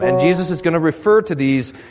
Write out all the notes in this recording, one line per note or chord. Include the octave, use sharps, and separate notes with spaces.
F#3